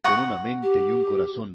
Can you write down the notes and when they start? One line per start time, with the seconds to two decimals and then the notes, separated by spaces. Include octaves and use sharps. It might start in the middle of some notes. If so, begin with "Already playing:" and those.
0.04 F#5 A#5 C#6
0.63 G4